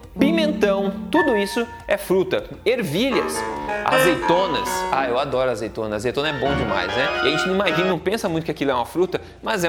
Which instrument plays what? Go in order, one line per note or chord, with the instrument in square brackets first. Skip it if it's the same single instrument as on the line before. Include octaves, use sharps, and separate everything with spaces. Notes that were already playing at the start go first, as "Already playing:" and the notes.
[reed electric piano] F#3 A3
A#5 A6
[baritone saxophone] D#2
A2
D2
G#3
C4
F2
B3
F#3
C#2
[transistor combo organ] A4 A#4
D2 F3 A#3 C#5 F#5
D#4 F4 A#4
G#4 B4 D5 F5 G5 G#5
F4 D#5 F#5 D#6
D#4 F#4 G#4 A#4 D#5 E5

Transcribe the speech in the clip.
pimentão, tudo isso é fruta. Ervilhas, Azeitonas, ah, eu adoro azeitona. Azeitona é bom demais, né? E a gente não imagina, não pensa muito que aquilo é uma fruta, mas é